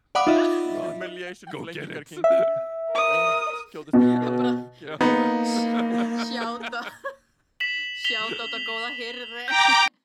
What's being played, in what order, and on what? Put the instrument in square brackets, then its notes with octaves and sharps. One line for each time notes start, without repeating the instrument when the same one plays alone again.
[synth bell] D5 F5 F#5 B5 D6 D#6
D#4 F4 D#5 E5
[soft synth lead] E5
[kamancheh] A#4 D#6
[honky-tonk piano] B2
[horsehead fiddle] A#3 [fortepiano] B3 [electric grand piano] D#4
[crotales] B6 E7 F#7
B6 F7 G7
[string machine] G5 A#5 D6 [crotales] G6 D7